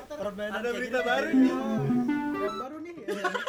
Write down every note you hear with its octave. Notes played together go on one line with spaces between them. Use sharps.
E5
A#6
C4
F4
A3
C#3
B3
D4
G4
E6